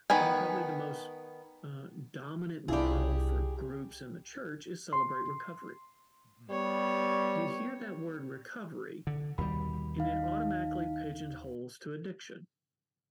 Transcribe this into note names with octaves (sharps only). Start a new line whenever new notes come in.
D#3 B3 B4 G#5
C2 D4 E4 F4 G4 G#4
C6
G3 B3 C#5
D3
D#2 B2 G3 B5
D#4 F5